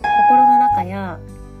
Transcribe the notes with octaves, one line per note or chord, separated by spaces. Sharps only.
G#5